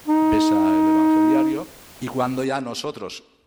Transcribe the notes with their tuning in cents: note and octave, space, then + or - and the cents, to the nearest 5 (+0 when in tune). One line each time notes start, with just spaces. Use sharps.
D#4 +15